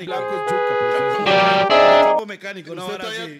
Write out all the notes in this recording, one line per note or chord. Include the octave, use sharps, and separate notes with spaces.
G#4 C5
B4 G#5
C#4
F#3 G3 A#3 G4 D5 G5
C4 D4 D#4 G#4 D5 E5